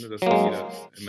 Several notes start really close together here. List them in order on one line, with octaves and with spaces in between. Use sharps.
F#3 A#3 G#3